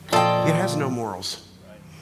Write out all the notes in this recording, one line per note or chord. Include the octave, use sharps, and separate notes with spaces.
A#2 F3 F4 A4 D5 D#5 G5